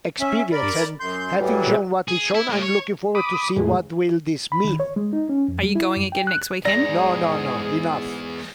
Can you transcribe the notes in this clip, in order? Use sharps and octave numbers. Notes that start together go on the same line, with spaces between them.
C#4 E5
A#4 D5 B5
F#2 C6 G6
A2 E3 F#3 G3
G#4
E4
A2
C#5
B5 D6 D#6
E2 A2 G#3
B5
D#3
C#5
G#3
D#4
C#4
F2
G3
E4
F#2
G5
F#6
E2 G#2 G#4 D5 A#5 A#6